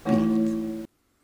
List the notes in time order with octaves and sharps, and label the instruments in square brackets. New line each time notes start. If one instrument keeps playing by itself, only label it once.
[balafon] E3 A3 D#4 E4 C#5